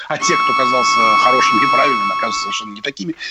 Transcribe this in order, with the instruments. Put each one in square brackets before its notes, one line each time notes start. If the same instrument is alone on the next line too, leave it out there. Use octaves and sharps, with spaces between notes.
[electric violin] C#6 E6